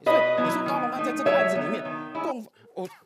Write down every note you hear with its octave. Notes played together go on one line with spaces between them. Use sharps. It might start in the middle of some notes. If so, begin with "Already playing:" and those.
B2 B4 D#5
F#3 B3 E4
D#3
A3 D#4
F#3 C#5 E5
B3 D#4
D#3
G#3 C#4 E4